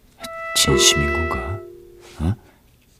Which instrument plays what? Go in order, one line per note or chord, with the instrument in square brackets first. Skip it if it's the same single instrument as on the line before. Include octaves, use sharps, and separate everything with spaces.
[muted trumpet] E5
[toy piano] F4 G4 A#4